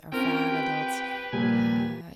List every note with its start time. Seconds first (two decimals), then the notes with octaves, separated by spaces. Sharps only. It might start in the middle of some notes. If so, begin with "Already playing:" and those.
0.12 C4 C#4 F4 A#4 G5
0.48 G4 B4
1.33 A#2 F3 G3 G#5